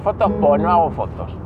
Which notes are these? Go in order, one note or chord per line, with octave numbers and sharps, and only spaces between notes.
G#3 A4 B4